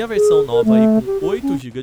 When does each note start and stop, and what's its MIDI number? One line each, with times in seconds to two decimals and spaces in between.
0.15 0.40 68
0.52 0.61 70
0.65 0.99 57
1.06 1.21 67
1.21 1.35 67
1.42 1.54 61